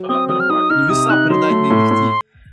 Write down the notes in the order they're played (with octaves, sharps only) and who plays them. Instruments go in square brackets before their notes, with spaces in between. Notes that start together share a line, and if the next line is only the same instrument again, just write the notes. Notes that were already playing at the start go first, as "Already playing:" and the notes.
Already playing: [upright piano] F#3
[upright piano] C4 [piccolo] D#6
[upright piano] F#3 [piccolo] D#6
[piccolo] F6
[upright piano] D#4 [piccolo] D#6
[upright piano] D#4 [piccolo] F6
[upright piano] C3 [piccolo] D#6
[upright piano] D#4 [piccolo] F#6
[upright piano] F#3 [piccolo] C6
[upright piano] A3
A2
A2